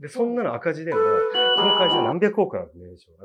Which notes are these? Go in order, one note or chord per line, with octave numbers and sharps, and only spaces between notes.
A4 B4
F#4 B4 F#7
G3 G#3 G#4 A#5
D#4 F4 F#4 G5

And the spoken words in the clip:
で、そんなの赤字でも、はいその会社何百億なんです、年商が。